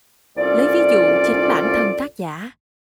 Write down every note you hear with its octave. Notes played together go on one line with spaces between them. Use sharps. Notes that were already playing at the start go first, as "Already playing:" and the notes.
C2 A#2 C#4 F4 A4 D5